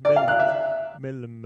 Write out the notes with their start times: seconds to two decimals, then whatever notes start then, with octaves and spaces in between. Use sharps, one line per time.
0.05 D5
0.16 F5
0.28 F#6
0.39 E5